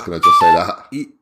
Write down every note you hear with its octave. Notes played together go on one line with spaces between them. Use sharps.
D6
A5